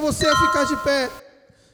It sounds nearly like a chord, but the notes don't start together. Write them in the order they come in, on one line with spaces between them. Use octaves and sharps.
D#5 E6 F6 C6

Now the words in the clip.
você a ficar de pé.